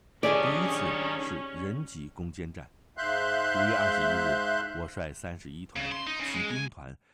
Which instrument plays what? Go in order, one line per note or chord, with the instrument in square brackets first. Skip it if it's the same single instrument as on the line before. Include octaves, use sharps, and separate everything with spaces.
[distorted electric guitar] D#3 D4 [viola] C#4 [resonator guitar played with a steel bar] G4 G#4 D#5 [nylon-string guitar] D5
[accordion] G#2 E5 F5 C6 F#6 G6
[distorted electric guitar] C#3
C6
D#4
C#3
G#3
G#5